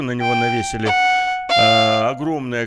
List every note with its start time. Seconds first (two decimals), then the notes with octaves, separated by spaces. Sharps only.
0.21 G5
0.85 F#5
1.49 F5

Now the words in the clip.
на него навесили огромное